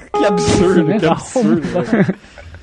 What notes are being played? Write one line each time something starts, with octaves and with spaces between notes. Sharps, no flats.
G#4